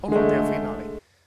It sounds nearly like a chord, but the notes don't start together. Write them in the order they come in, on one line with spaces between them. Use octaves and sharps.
D3 G#3 A3